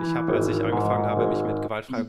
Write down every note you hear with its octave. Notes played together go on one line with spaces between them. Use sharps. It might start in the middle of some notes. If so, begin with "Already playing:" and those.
Already playing: E3
G#1
G#2
G#1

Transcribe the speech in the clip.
Ich habe, als ich angefangen habe, mich mit gewaltfreier mhm.